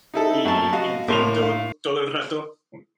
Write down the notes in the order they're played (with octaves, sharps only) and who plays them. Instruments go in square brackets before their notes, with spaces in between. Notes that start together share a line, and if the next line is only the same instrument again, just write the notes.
[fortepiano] D#4 E4 A4
F#2 A5
F#4 D#5 F5
[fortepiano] A2 [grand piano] A#3 C6 F7
[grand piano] F5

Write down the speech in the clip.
y intento todo el rato...